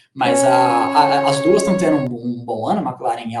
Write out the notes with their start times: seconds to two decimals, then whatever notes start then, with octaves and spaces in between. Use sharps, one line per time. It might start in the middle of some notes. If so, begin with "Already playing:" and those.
0.25 C#4 C#5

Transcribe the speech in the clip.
Mas a, a, as duas estão tendo um, um, bom ano, a McLaren e a